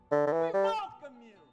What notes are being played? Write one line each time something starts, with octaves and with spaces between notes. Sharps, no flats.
D3
D3
E3
G3